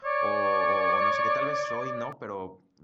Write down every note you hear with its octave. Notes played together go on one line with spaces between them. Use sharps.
C#5 D5